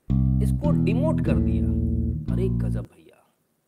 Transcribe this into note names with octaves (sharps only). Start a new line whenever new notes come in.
C2
E1 E2
A#1 D#2 A2
A#1